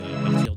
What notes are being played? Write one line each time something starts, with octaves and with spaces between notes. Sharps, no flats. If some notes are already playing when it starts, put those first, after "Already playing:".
Already playing: C#3 E3 G#3 E6